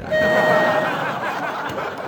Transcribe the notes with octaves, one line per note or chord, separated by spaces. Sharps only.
D#5